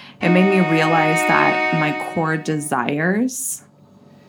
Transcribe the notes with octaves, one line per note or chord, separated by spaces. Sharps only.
D#4 F#4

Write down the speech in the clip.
It made me realize that my core desires